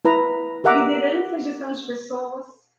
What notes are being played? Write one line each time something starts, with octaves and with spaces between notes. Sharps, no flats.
E4 B4 A#5
G4 A#4 E5 F#5 A#5 D6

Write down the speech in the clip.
Liderança e gestão de pessoas,